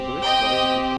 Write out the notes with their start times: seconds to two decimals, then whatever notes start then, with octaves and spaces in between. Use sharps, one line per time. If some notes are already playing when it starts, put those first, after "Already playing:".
Already playing: C4 G4
0.23 D#5 G5